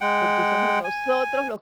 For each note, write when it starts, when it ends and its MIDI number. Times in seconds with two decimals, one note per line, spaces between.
0.01 0.79 56
0.01 0.79 78
0.01 0.79 79
0.84 1.48 80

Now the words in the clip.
porque somos nosotros los